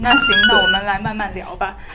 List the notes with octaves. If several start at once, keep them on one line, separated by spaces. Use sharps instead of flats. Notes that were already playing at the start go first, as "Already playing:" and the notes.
F6
F6
G#6
F#6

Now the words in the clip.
那行，那我们来慢慢聊吧。